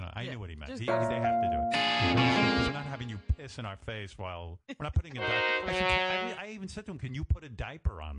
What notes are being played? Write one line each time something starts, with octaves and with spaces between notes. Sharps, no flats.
A#2 C#5 E5 A#5
F5
D4 G#4
F2
B2 C#4 D5
G#3 A#3
D#4 F#4 A#4 C5
F#3